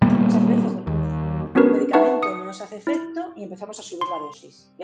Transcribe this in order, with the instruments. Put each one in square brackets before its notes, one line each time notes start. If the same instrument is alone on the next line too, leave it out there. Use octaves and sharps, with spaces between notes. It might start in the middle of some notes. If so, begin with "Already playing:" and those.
[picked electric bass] A#2 G3 A#3 B3
D#2
[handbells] B3 C#4 D4 F#4 A#4 B4
D#4 B4 E5 F#5 A5 C#6
D#6 C#7
E4
C6